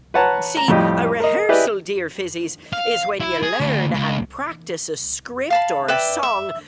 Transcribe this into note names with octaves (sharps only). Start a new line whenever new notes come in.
B4 C#5 F#5 A5 A#5
A#5
F2 A2 G3 G4 D#5
A#4 D#5
E4 G4 G#4 B4 D5 D#5
F5
E4
G#4
D2
C#2
F5 A5 B5
B4 D5 E5 G5
E5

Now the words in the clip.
See, a rehearsal, dear fizzies, is when you learn and practice a script or a song